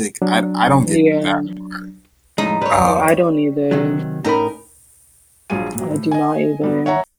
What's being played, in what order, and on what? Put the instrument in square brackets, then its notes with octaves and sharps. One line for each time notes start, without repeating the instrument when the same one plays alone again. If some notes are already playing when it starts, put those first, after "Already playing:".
[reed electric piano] F#3 D4
[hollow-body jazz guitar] F2 A2 G#3 [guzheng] D#4
[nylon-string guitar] G3 C#5 [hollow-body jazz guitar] B4
[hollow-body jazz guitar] C3 D#3 F#3
[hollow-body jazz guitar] A2 B5 [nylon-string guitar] C#4 D#4 A#4 [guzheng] A#5
[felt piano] A#1 F#3 G3 F4 G#4 D#7
A#2 F#3
A2
D#5 G#5
F#3 G3 B3
C#5 E5 F#5 A#5